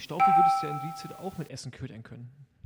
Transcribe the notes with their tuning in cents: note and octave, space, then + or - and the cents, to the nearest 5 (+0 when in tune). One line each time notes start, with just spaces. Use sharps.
G5 +0 E6 +0